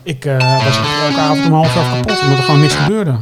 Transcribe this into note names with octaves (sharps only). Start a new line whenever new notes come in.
A5
A2
D3
C#4
B2
F#4
D2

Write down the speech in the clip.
Ik was echt elke avond om half elf kapot, omdat er gewoon niks gebeurde.